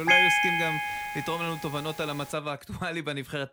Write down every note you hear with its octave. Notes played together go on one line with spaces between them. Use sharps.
G#5 G#6 C7 C#7 D#7 G7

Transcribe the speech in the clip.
אולי הוא יסכים גם לתרום לנו תובנות על המצב האקטואלי בנבחרת.